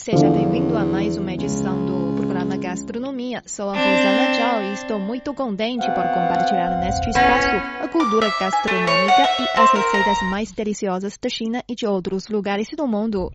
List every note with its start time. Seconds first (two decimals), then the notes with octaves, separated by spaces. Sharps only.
0.13 E2 D3 F3
1.38 C#2
3.74 C4 D4
5.79 B2 C4 F5 F#5
7.15 B3 C#4 E4
8.00 D6
8.22 E5
8.53 G#5
8.68 A3
8.87 C#5
9.08 F#5
9.24 E5
9.57 C4
9.76 A#4
9.94 A#5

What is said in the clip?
Seja bem-vindo a mais uma edição do programa Gastronomia. Sou a Rosana Zhao e estou muito contente por compartilhar neste espaço a cultura gastronômica e as receitas mais deliciosas da China e de outros lugares do mundo.